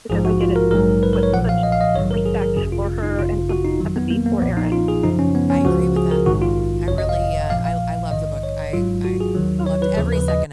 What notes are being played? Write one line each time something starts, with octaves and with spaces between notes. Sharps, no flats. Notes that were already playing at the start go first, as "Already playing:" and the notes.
A#1 G#2 F3 G#4
F#4
F4
A#4
A#1 G#2 F#3 A#4
B4
A#4
C#5
B1 A#2 F3 F#5
F5
D#5
F5
D#5
A#1 G#2 D#3 F#3 C#5
A#4
G#4
A#4
G#1 F#2 C#3 G#4
F4
D#4
G#1 F#2 C#3 F4
F#4
D#4
F2 D#3 F#3
B3
A#3
A#3
B1 A#2 F3 B3
D#4
F4
G#4
F#2 C#3 F3 D#4
C#4
B3
C#4
C#2 C#3 F3 F#4
G#4
A#4
A#1 G#2 D#3 F#4
F4
G#1 F#2 C#3 C#5
D#5
F5
A#1 A#2 F3 F5
F5
A#1 G#2 D#3 D#5
C#5
G#1 G#2 F#3 F4
F#4
G#4
D#2 D#3 F#3
C#5
B4
D#2 C#3 F3 G#4
B4
D#5